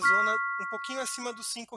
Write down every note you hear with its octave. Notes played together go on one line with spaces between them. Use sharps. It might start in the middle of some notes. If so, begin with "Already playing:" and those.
C#6 F6 B6